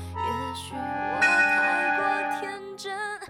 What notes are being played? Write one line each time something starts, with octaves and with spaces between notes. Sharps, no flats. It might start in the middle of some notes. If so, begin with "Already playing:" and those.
A4 A#5 B5
D4 G5 G#5
F#6 A#6 D#7